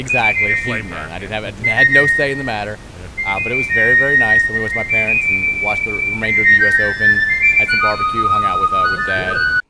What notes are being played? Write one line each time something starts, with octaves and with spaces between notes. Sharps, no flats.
D#7
D7
C7
A#6
C7
A#6
A#6
C7
D#7
D7
A#6
C7
D7
D#7
D7
A#6
C7
A#6
G6
A#6
A6
C7
D7
D7
F#6
D#6
D#6
F#6
A6
G6
D#6
F#6